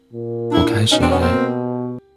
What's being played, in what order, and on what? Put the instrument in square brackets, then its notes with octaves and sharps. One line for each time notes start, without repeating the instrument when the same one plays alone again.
[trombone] A#2
[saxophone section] D4 E4
[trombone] B2 [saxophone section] C#4 D#4
[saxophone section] C4 D4
B3 C#4
A#3 C4
[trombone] B2